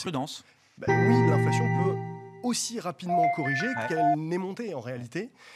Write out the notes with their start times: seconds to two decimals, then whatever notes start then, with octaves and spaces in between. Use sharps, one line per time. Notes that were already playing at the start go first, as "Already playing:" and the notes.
0.87 A#2 E3 G4 G5 A#5 B6
3.09 F5
3.24 C7
3.45 A6
3.60 F#6
3.77 A5
3.97 F5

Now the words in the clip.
Prudence. Ben oui, l'inflation peut aussi rapidement corriger qu'elle n'est montée en réalité.